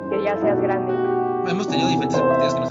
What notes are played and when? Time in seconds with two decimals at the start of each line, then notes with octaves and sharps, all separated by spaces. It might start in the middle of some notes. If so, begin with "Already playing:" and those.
Already playing: F#2 E3 G3 D#4 C5
0.11 A4
0.35 E4
0.42 B2 A3 D#4 F#4
0.58 G4
0.89 F#4
1.04 G4
1.67 E2 C3 E3 B3 D#4
1.98 A4
2.14 C5
2.30 E5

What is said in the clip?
que ya seas grande. Hemos tenido diferentes deportistas que nos